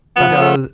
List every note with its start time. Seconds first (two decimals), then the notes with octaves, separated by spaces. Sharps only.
0.16 F3 B3
0.41 A3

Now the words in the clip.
大家